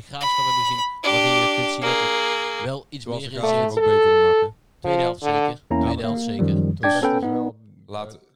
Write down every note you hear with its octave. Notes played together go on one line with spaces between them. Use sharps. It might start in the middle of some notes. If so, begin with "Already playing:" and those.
B5
D4 G4
A#3 G#4
A3
A4
F3
D3
E2 A#3 C#4 E4 A#5
A#3
F#2 D#3 F3 G3
D4 D5 G5 G#6
B3 C#4 A4 B4 G5
B3 D#4